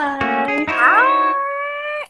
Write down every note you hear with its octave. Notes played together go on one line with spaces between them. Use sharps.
A3 A#3 F#4
G#4
D#4 E4 F#4 C5 C#5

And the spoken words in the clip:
Hi!